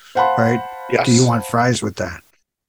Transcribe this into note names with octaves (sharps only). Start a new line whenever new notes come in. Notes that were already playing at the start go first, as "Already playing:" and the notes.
C5 F5 F#5 A5 B5 C6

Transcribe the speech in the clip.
right? Yes. Do you want fries with that?